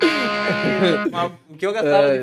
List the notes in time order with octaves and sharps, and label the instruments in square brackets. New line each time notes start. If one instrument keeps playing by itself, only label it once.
[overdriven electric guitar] G#3 F4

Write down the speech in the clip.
Mas é isso. Mas o que eu gastava Ai.